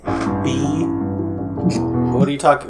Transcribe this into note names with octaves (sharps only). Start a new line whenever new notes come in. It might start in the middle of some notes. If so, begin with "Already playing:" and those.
A1
G2
E3
A1
A1
G2
E3
A1
E1
E2
B2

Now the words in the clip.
B. What are you talking?